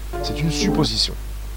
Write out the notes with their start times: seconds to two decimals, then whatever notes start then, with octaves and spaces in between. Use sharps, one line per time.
0.13 F4
0.18 D3 D4
0.61 A3
0.69 C4